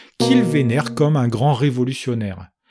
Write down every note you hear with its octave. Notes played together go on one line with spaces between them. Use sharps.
B2 A#3